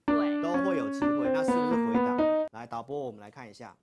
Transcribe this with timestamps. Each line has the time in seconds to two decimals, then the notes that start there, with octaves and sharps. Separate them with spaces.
0.08 D4
0.54 C#4
1.02 D4
1.24 C4
1.48 B3
1.71 A#3
1.94 B3
2.18 D#4